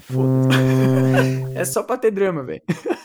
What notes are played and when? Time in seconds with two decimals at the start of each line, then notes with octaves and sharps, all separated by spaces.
0.12 C3